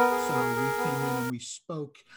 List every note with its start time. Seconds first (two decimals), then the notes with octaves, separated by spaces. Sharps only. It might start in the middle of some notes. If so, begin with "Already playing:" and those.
Already playing: B3 A#4
0.11 G#4
0.33 G#4
0.56 G#4
0.78 B3
1.00 B3